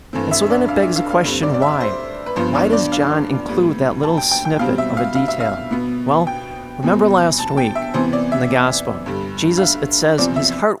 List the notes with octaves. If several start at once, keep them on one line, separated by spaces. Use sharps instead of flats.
G2 E3 A3 C4
E5
D5
F5
E5
F5
F5
G2 D3 G3 C4
D5
D5
E5
C5
B4
G2 F3 B3 C5
D5
D5
F5
A2 G3 B3
A5
G5
G5
G5
B2 G3 C4 F5
E5
F5
F5
E5
F5
B2 B3
G5
E2 B2 G3 C4
A5
G5
E5
C3 E3 B3 C5
D5
E5
G2 D3 G3
F5
E5
E2 C3 F3 C4 D5
E5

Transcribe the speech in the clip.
And so then it begs the question why? Why does John include that little snippet of a detail? Well, remember last week in the Gospel, Jesus, it says, his heart